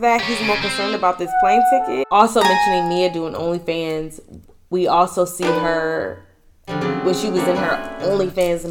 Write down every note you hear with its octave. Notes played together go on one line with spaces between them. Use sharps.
G4 C#5
C#3
C4
F#5
A4
G#5 A#5
D#3 D4 B4
D3 F3 G3
C#3 F#3 C4 D5
A3 A#3 C4 D4 E4 A4
C#4 D4 E4 B4 C5 B5
D3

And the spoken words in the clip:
that. He's more concerned about this plane ticket. Also mentioning Mia doing OnlyFans. We also see her when she was in her OnlyFans